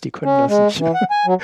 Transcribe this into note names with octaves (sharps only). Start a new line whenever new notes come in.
C#4
G#3
E3
F#5
G#5
F#3